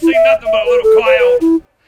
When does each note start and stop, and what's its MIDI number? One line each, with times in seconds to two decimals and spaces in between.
0.02 0.12 64
0.14 0.34 76
0.46 0.64 76
0.65 0.79 71
0.84 0.99 69
1.06 1.16 72
1.19 1.37 71
1.41 1.56 64